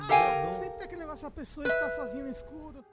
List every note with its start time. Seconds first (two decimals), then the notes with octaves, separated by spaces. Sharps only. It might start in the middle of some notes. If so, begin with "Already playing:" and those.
0.09 G4 A4 A#4 F5 G5 G#5
1.65 B4 E5